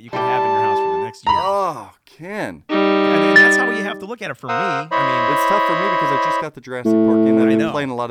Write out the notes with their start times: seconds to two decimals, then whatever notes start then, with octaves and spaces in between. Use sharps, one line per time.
0.13 G3 E4 G4 A5
1.27 A#5 B5
2.70 G3 D#4
3.36 A6
4.49 A#4 C5 F5 F#5 D#6 E6
4.91 E4 C5 C#5 D#5 B5
6.85 A2